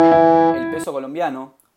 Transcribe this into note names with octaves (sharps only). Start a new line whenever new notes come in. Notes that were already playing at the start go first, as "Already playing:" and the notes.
Already playing: E3 E4
E4